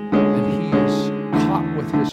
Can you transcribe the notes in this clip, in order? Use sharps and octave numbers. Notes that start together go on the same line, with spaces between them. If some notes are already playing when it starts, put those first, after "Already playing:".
Already playing: G#3
D3 G#3 C#4
D3 G#3 C#4
E2 D3 A3
D3 A3